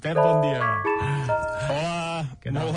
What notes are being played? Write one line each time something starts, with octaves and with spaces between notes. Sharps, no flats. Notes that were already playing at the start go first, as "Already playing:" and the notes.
A4 C5 D5 E5 A5 B5
C#6 D6 G#6 B6
E4 G#4 A5 B5 A6 E7
D#5 A#5 F6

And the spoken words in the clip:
Pep, bon dia. Hola, Què molt tal?